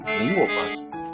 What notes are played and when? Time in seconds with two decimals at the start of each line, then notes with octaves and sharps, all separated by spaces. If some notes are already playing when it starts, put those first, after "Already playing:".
0.07 A3 C7
0.28 B6
0.47 G#3 C7